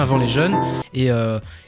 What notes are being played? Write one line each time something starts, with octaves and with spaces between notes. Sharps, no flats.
F1 F2 C3 E3 A#5
F1 F2 C3 E3 A5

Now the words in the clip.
avant les jeunes, et euh,